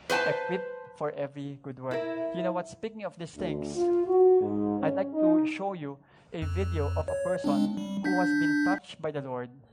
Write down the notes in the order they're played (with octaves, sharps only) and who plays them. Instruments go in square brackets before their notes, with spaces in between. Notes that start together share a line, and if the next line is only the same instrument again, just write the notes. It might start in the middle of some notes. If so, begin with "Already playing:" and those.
[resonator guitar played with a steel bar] B4 C5 G5 A5
[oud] E4 A#4
[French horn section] D2
F4
F#4
G#2
C#4
D#4
[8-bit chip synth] F2
C#5
G#3 C4 D4
G3
D4 G6 B6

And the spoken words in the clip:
equipped for every good work. You know what? Speaking of these things, I'd like to show you a video of a person who has been touched by the Lord.